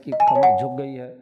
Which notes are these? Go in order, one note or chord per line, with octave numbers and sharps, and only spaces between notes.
D#5
G#5
A5
C#5
F#5